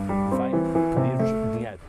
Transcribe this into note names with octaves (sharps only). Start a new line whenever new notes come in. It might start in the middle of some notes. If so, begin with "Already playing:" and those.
Already playing: G2
G3
C4
E3
E3
C3
A3